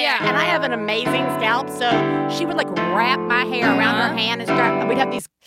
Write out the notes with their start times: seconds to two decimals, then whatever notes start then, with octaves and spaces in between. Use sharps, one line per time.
0.20 G#2 E3 G#3
1.05 F#2 D3 F#3 B3 E4
1.90 D3 G3 B3 E4 G4
2.76 G#2 F3 A3
3.62 B2 F#3 A#3 C#4
4.48 F#2 D3 G3 B3 E4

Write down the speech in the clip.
yeah. And I have an amazing scalp, so she would like wrap my hair around her Uh-huh. hand and start. We'd have these